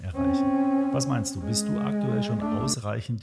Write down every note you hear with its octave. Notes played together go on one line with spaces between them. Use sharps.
C4 C#4
G#3
A3 D4